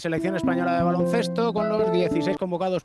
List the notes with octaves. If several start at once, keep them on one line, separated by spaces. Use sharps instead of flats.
E4
C4
F3
C5
E5
A4
D4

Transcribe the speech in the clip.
selección española de baloncesto con los 16 convocados